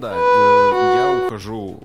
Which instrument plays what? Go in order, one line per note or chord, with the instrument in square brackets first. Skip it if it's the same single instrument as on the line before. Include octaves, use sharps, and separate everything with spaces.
[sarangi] B4
F#4